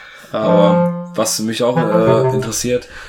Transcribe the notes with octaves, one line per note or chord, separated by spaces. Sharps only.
F3
E3
F3
C3
C3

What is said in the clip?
Aber was mich auch äh, interessiert,